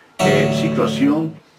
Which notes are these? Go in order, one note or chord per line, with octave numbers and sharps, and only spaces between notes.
A1 D2 F#3 C#4 E5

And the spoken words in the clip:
eh, situación